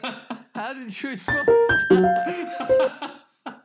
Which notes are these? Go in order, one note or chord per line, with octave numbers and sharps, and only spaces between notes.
A6
A#4
G6
F#3
F5
C5